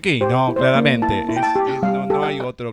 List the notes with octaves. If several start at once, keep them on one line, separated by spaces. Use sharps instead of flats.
G4 C5
E4
C5
D5
A#3
E4 A5
E4
G5
A5
G4
G3 F5
G4 A4